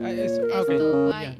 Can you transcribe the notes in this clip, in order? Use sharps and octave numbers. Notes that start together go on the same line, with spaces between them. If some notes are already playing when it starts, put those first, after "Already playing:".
Already playing: A#2
C#5
A#4
C#3
D#3
C#3